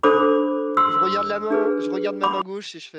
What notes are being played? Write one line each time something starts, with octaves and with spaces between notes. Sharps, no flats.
D4 A4 C5 B5 D6
C6 E6
D4 G#4 B4
B5 D6